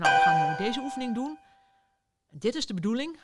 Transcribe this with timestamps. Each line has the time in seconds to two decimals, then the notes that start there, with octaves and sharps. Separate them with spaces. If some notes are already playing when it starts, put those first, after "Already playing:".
0.05 B4 G5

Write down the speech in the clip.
Nou, we gaan nou deze oefening doen. Dit is de bedoeling.